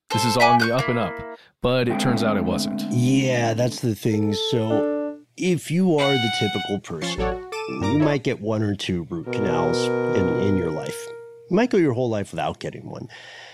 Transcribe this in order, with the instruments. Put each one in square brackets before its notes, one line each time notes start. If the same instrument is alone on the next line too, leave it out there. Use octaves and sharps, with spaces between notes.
[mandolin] A4 C5
E5 F#5 G#5 D6
C#6 F#6 G6
A#3 E4
[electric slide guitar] D3 G#3 A3 B3 C4 G5
[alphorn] A4
[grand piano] D4
[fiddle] F#5
[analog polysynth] F3 C#4 C#6 A6 C7
A1 F#3 A4 C#5 D5 F#5
F#4
A4 D6 D#7 E7
G2 A#2 A#4 A#5 D6 A#6
E4 A4 C#5 D#5
[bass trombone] B2 [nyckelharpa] A#4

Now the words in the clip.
This is all in the up and up, but it turns out it wasn't. Yeah, that's the thing. So, if you are the typical person, you might get one or two root canals in, in your life. You might go your whole life without getting one.